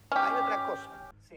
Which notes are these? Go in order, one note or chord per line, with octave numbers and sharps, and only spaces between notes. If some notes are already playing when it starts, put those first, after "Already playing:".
C#4 G4